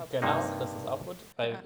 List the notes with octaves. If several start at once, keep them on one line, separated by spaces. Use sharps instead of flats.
G2 C3 A#3 D#4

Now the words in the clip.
Genau, das ist auch gut, weil ja.